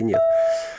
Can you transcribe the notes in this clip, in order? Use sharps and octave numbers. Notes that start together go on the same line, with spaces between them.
E5